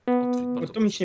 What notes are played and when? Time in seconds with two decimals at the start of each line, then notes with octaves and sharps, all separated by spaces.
0.08 B3